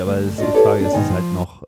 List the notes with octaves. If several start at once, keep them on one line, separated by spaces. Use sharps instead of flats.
D2
D4 F4 F#4 D5 D#5
E4 G4 A4 B4 C#5
D4 D5
G#2 B2 D#3 G#5
F3